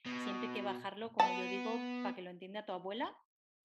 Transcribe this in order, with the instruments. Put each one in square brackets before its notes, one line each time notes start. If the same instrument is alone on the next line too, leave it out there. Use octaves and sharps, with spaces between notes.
[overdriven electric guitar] B2
[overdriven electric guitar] B3 [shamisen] A5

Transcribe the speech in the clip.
siempre hay que bajarlo, como yo digo, para que lo entienda tu abuela